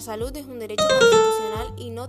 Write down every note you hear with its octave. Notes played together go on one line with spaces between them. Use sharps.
D#5
C5
A#4
A4